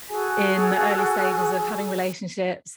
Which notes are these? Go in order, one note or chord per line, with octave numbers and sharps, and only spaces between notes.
F#4 G#4 A4 G#5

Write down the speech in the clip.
in the early stages of having relationships